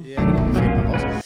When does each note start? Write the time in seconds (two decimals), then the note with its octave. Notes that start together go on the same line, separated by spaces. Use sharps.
0.17 C3 D#3 F#3 A3 D4
0.37 B2
0.56 A2 F#3 A#3 C#4 F4
0.75 A2
0.94 G#3 C#4 F#4 B4